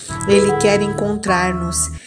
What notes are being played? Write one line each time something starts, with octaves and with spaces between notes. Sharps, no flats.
F#1 A2 D3 E4
D1 D2 G#2 G#4 B4
A4 F#5
D#2 E3 C#4 E5 C#6